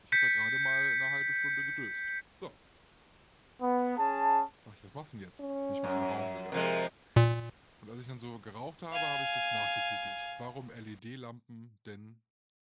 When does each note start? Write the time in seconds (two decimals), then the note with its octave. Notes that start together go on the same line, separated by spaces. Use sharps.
0.12 G6 B6 C#7
3.62 B3
3.98 C#4 G#4 A5
5.41 C#4
5.84 F#2
6.52 C3 F3 G#3 A#4
7.16 A#2
8.92 F5 G#5